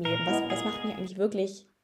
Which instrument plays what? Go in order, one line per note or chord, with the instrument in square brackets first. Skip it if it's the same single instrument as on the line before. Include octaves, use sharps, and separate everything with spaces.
[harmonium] A#2 [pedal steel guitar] A#4
[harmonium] G#3 B3 E4
[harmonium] A#2 [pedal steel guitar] G#4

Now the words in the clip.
Leben? Was, was macht mich eigentlich wirklich